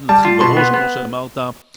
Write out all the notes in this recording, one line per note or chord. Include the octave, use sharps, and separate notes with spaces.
G3 A5
F4
B2 C6
B3
B3